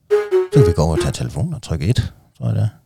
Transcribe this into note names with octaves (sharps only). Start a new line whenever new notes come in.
G#4
F#4
G#4
F4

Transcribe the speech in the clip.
Så kan vi gå over og tage telefonen og trykke et, tror jeg det er.